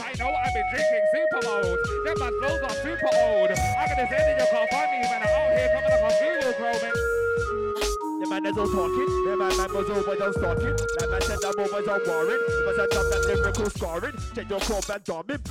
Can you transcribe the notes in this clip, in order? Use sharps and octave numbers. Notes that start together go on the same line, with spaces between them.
F#5
D#5
A#4
G#4
C#5
D#5
F#5
D#5
F#5
D#5
D#5
C#5
A#4
G#4
D#4
F#4
G#4
A#4
G#4
A#4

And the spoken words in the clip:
I know I've been drinking super mold. Them man's flows are super old. I can just say that you can't find me, man. I'm out here coming like on Google Chrome. The man is all talking, the man, man was always on stalking. That man said I'm always on warring. If I said drop that lyrical scoring, check your club and dumb him.